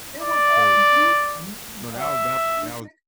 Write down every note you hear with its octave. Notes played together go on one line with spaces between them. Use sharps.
D5
E5